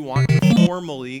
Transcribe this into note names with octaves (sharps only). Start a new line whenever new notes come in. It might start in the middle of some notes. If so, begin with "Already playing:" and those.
C3
C3 D#3
D#3 F#3
A#3
F3 G#3